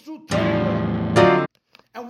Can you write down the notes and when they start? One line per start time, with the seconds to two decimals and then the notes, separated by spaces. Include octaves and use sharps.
0.31 E2 A2 F3 G3
1.16 D3 F#3 C4 F4 D5 D#5